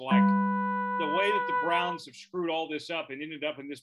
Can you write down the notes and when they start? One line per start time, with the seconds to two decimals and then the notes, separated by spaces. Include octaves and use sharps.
0.11 G3 B4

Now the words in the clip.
Like the way that the Browns have screwed all this up and ended up in this